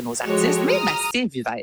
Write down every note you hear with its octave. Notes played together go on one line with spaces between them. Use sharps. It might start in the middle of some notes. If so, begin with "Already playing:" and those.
F3 G#3 F#4 G4 A4 C#5
A#5 D#6 F6